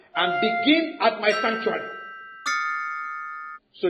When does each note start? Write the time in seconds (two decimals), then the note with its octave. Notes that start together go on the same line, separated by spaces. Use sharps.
0.15 F5
1.29 E6 G6 B6 F7
2.46 D6 D#6 F6 A6 C7 C#7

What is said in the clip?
and begin at my sanctuary. So